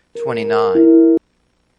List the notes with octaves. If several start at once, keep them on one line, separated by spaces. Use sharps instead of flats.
A#4
A#4
E4